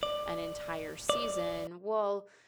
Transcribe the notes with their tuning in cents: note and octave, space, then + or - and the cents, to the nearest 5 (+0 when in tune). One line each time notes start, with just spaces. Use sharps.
D5 +15
D5 +5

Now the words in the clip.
an entire season, well,